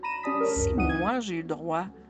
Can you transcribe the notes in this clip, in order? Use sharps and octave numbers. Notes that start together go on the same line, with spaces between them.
A#5 B5 A#6 D#7 E7
C#4 G4 D5 A5 D#6 B6
A#4 C#5
C#2 F#2
D2 C4 D#4 F#5 D#6 D#7
G#6